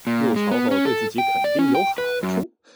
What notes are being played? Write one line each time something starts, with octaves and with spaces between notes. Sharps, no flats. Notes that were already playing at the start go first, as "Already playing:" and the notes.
A#2
G#3
B3
C#4
A4
G5
D5
C#4
G5
B4
F#2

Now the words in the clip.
入朝后对自己肯定有好处，